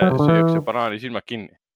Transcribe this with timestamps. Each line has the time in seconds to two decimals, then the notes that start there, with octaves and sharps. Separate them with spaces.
0.02 F#3
0.10 C3
0.19 D3
0.28 E3